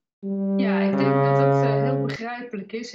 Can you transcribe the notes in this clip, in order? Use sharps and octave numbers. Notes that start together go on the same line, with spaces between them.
G3
C#3